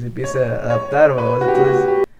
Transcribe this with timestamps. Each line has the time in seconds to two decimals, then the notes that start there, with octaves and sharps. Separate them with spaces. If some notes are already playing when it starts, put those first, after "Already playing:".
0.24 C#5
0.70 C#5
1.18 B4
1.41 F#4
1.48 G4
1.55 F#4
1.65 F#4
1.88 G4